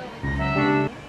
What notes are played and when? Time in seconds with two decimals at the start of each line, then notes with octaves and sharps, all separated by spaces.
0.23 C#2 A#6
0.38 F#3 E5
0.55 C#3 G3 G#3 D4 C#6